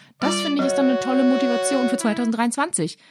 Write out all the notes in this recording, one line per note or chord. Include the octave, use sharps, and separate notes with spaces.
G3 F4 D5
F#3 F#4 C#5
C#5
E4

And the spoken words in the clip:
das finde ich ist dann eine tolle Motivation für 2023.